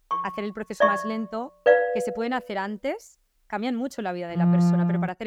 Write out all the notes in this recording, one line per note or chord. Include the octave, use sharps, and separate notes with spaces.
C#6
D5 E5 C#6
B4 D5 F5
F3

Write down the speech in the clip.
hacer el proceso más lento, que se pueden hacer antes, cambian mucho la vida de la persona, pero para hacer